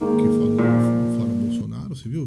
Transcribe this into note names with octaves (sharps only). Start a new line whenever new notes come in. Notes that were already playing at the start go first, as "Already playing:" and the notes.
Already playing: G#2 D#3 A#3
A#2 F3